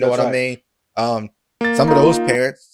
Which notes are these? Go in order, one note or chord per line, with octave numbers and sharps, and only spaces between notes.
A#3 A6
D#4 F4